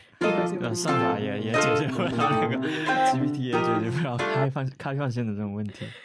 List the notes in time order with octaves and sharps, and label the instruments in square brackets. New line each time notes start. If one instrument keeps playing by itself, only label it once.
[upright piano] F3 [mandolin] A#3 F4 A4 D#5
[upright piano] F3
F3
F3
[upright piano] F3 [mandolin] C4 F4 A4
[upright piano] A#2
C3
A#2
[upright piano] D3 [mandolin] F4 A4 C5 D#5
[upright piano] C3
A#2
C3
A#2
[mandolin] D#4 A4 D5 G5
[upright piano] A2
A#2
C3
D#3
D#3
[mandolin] C4 F4 C5 G5
[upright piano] C3
D3
[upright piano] F3 [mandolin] D#4 G4 A#4 D#5
[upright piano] G3 [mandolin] A3 D4 F4 A4